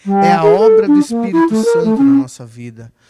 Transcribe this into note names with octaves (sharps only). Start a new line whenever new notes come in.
G3
G#4
A4
D4
A#3
E4
A3
A#4
A3
C#4